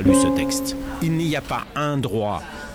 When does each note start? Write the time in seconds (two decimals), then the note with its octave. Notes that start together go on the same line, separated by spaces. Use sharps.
0.05 C#4 C5